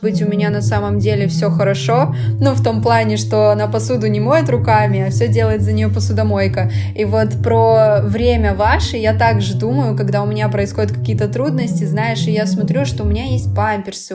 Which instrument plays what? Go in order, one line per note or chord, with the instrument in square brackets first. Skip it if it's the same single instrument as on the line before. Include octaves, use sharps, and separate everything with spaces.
[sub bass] F#3
E3
F#3
E3
B2
A2
F#2
G2
A2
C3
E3
E3
E3
C3
C3
D#3
B2
A2
A2
A2
A2
B2
A2
C3
B2
C3
B2
C3
G2
A2
B2
C3
A2
A2
G2
F#2
G2
G2
B2
A2
G2
G2
B2
G2
A2
C3
C3
A2
F#2
E2
E2
F#2
E2
F#2
G2
B2
A2
B2
B2
C3
B2
B2
F#2
G2
B2
A2
C3
B2
D#3
F#3
E3
D#3
C3
C3
E3
F#3
F#3
D#3
E3
B2
F#2
E2
F#2
A2
G2